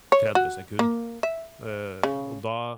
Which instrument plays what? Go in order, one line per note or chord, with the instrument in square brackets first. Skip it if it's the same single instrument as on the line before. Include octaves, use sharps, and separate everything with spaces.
[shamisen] C#5
F#4
A#3
E5
C#3